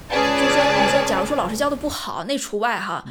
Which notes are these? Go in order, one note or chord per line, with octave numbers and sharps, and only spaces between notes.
C#2 C#4 G#4 B4 D5 A5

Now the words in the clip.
就是说，你说，假如说老师教的不好，那除外哈。